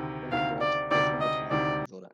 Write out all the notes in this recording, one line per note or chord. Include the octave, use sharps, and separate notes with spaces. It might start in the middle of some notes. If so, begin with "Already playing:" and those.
Already playing: D2 C3 D#3
D2 C3 D#3 F5
D5
D2 C3 D#3 D5
D#5
D2 C3 D#3 D5